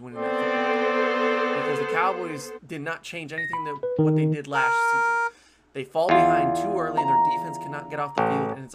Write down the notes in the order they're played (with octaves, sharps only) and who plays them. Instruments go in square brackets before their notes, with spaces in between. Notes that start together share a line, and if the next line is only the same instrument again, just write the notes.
[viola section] B3 A4 C5 [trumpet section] C4 D5
[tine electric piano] A#6
B5
B4
D#3
[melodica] A#4
[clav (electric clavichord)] E2 F4
[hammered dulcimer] A#5
[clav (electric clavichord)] A1